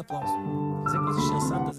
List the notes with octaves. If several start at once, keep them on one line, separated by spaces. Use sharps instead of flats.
G5
G2 A5
D3
G2
E6
D3 D6
C6
D2 B5
A5
C3 E3 C6
F#5